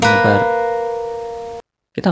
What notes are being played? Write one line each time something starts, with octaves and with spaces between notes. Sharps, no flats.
A#3 B4